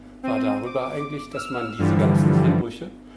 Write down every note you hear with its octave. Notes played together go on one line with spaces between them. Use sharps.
C4 D#7
D6
E6 F6
G2 D3 E3 F3 G3